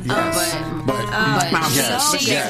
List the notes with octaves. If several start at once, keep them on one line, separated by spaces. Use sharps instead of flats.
G#3 E4 E5
D#3
G#3
C#3
F#3 A#3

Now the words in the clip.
Uh, yes. but but but My- Yes, she, she's yes.